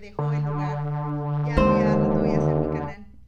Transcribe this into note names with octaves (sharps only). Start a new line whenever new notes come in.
D3
D#2 E3 G#3 C4 C5